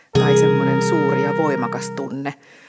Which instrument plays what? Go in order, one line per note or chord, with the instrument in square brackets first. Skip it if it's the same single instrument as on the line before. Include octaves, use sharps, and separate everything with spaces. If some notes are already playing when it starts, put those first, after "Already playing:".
[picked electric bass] C3 E3 G3 [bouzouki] G#4 [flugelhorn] A#4